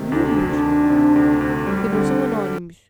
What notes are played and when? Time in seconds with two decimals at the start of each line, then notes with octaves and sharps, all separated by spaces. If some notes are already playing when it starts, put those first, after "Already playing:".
Already playing: C3 D#3
0.12 D2 D4
0.30 D4
0.38 D2
0.47 D4
0.63 D#3
0.90 C3
1.16 D2
1.41 D2
1.67 G3
1.92 D3 C4